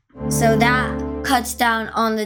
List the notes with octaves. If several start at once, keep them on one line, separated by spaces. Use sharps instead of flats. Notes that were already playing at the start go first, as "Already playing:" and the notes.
D2 D3 A3 C4